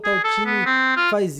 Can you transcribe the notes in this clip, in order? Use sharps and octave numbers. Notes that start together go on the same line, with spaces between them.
G#4
A4
B3
C4
F4